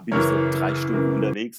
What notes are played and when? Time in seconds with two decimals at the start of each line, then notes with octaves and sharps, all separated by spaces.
0.12 F#1 F#2 C#3 E3 A#4 C#5
0.93 F#1 F#2 C#3 E3 A#4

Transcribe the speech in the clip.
bin ich so drei Stunden unterwegs